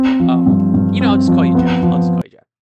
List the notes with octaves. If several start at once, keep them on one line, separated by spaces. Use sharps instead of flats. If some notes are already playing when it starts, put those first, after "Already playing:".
Already playing: C4
F3
G2
G2
C4
F3
B3
F3